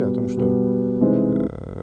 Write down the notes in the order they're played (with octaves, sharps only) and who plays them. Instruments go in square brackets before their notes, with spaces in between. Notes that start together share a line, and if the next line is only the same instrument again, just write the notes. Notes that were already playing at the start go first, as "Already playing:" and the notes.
Already playing: [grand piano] B2 G3 B3
B2 G3 B3
C3 E3 G#3 C4 D#4